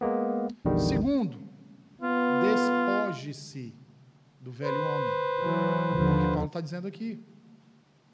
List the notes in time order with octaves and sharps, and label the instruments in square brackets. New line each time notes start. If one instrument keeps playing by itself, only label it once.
[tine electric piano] G#3 A#3 B3
A#1 E2 D3 D#3 G3
[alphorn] B3 [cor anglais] F4
[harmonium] B4 C5
[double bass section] E3 F#3
D#2 D3 F3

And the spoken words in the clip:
Segundo, despoje-se do velho homem. É o que Paulo está dizendo aqui.